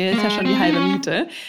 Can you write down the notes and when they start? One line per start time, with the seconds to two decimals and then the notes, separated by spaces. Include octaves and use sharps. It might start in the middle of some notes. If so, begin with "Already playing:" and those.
0.12 A#3
0.18 G#3
0.45 C4
0.62 D#4
0.73 C#4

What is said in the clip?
ist ja schon die halbe Miete.